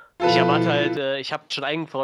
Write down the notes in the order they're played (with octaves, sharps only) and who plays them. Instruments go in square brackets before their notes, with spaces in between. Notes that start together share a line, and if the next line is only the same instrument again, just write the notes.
[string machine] B2 F3 E4 [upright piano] F4 A4 B4